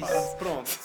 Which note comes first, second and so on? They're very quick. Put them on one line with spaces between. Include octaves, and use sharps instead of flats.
C#5 B4 G5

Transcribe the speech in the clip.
fazer. Pronto.